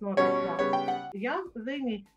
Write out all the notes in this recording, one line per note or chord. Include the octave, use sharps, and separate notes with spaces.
B2 G3 C#4 C#5
C#3 G3 B3 C#5
G5
F#5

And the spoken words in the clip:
notiek Latvijā. Ja viņi